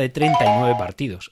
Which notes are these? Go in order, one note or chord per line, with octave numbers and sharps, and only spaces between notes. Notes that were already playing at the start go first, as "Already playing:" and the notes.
F#5
F5
B5
D#5
G#5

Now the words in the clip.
de 39 partidos.